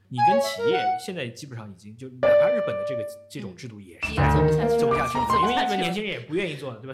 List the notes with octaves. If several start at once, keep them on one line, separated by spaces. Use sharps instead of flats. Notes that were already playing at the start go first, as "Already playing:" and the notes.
G#5
C#5
E5
A#4
F#5
D5
E7
D2
D#3
A#3
D6
A#5
C6
F#5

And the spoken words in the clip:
你跟企业现在基本上已经就哪怕日本的这个这种制度也是在走不下去，走不下 去了，因为日本年轻人也不愿意做，对吧？